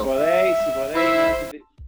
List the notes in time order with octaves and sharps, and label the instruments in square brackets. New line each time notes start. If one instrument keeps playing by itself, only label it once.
[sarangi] E5
[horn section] E4 E5 [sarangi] C5